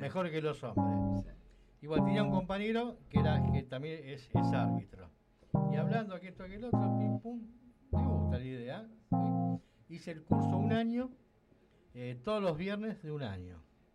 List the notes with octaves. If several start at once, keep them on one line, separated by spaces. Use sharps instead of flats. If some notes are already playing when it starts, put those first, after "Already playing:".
G#2 G3 C#4
C#3 G3 C#4
F2 C3 F3 G#3
A#2 F3 A#3 C#4
C3 D#3 G3
A#2 G#3 C4
F2 D#3 G#3
A#2 F3 C4
G#2 D#3 A#3 C#4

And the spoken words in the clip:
mejor que los hombres. Sí. Igual tenía un compañero que era que también es, es árbitro. Y hablando que esto que el otro, pim pum, me gusta la idea. Fui, hice el curso un año, eh, todos los viernes de un año.